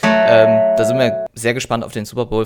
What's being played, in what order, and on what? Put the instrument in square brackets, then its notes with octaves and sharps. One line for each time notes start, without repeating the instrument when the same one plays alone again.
[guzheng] F#3 A3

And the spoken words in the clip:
ähm, da sind wir sehr gespannt auf den Super Bowl.